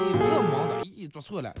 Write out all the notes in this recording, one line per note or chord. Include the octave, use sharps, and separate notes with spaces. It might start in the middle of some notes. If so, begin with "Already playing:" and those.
Already playing: F#3 G4
A#2
G#4
A4